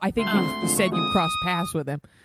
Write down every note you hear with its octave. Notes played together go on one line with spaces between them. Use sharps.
D2 C6
D3 F3 G#3 C4
D2
D3 F3 G#3 C4
D2 C#6
D3 F3 G#3 C4 D#6